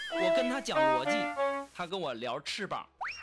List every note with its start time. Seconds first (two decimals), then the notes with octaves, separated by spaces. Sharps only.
0.12 E4 E5
0.75 D#4
1.05 D4 F5
1.37 C#4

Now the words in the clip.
我跟她讲逻辑，她跟我聊翅膀。